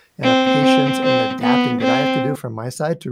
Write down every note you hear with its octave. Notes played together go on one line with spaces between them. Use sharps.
C4
C4
C4
B3
C4